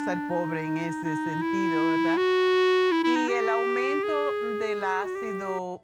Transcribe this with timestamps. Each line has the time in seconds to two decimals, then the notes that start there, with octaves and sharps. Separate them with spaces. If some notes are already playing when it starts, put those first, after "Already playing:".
Already playing: D4
0.30 D#4
1.04 D#4
1.42 E4
2.17 F#4
2.91 E4
3.03 E4
3.16 D#4
3.28 G4
4.03 G#4
5.04 F#4
5.15 G4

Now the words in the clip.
ser pobre en ese sentido, ¿verdad? Y el aumento del ácido